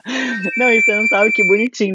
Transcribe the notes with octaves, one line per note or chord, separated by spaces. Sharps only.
G6
A#6
E7
D7
D7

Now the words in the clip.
Não, e você não sabe que bonitinho.